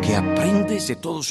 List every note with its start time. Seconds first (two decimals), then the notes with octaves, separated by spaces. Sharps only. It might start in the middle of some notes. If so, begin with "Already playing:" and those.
Already playing: F#2 D#3 F#3
0.10 D#4 D#5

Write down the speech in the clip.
que aprendes de todos